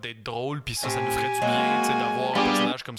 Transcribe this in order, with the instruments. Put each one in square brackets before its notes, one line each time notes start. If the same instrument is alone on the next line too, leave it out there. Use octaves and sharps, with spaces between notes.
[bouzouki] A2 C4 [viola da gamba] G4 [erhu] G#5
[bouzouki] F#3 G#3 C4 [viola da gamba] A#3 F#4
[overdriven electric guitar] G3 G4 [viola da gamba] B3 D4 G#4 [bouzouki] F4